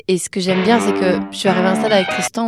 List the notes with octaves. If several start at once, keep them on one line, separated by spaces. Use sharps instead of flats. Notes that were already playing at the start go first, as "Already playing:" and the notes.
D3 F#3
G2
D2
F#5 G5
D#5 F#5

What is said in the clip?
Et ce que j'aime bien, c'est que je suis arrivée à un stade avec Tristan,